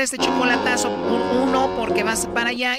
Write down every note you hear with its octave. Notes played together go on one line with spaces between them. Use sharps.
F2 B3 D4 F#4 C#5
F#2
G#2
F2
F#2 B3 D4 F#4 C#5
F#2
F#2 F3 B3 F#4 C#5 F5
G#2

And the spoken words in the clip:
este chocolatazo, un- uno porque vas para allá